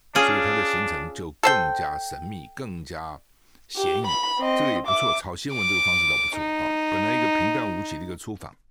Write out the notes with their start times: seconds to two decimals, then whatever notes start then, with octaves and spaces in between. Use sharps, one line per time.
0.15 C#4 D4 F4 G#4
1.43 A4 C5 G5
3.76 G4
4.06 B5
4.39 C4 D#5
4.87 E5 D6
5.54 D6
6.38 D#4